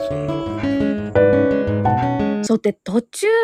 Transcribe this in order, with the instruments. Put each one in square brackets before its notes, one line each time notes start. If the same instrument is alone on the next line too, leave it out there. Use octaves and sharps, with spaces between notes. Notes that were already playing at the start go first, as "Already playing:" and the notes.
Already playing: [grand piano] C#5 E5
[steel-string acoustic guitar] D3
E4
G#2
C#4
G#3
G#2
[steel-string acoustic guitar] G#2 [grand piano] B4 D5
[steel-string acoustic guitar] C#4
G#3
G#2
[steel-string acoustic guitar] B2 [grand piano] F#5 A5
[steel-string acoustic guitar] C#4
G#3